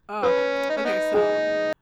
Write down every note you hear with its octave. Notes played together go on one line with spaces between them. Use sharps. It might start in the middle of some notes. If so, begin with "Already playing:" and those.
C#4 B4
D#4
C#4
B3 D#4
D#4 G#4